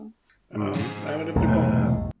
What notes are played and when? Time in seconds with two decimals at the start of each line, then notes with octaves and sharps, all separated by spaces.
0.75 F2 G#2
1.36 B1 E2 A2 C3